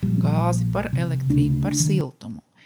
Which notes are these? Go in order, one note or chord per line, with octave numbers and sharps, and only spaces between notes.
A#1 G3
C3
D2 C#3 D4
D#3